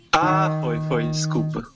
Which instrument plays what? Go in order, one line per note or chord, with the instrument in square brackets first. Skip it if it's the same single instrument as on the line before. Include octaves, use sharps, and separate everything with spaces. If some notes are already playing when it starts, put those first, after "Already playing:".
[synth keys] D#3